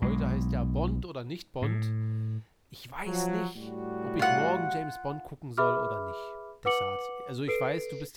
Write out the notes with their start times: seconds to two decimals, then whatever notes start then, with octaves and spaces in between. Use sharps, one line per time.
0.02 B1 G#3
1.62 A2
3.06 F3 F#3
3.55 A2 G3 F#4
4.19 F4 F#5
5.58 G#4 B4 E5 B5 D6 F6
6.65 B4 F#5 D6 C#7 F#7
7.48 A4 B4 C7 D7